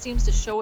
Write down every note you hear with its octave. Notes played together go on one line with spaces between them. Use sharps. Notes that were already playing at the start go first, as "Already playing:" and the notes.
E1